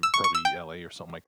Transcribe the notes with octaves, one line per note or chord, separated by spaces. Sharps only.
E6
C#6
C#6
E6
G5